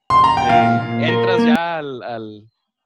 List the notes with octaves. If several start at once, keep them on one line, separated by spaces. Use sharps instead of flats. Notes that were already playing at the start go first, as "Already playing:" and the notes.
C6
A#5
G5
A#2 F5
A#2
A#4
A#3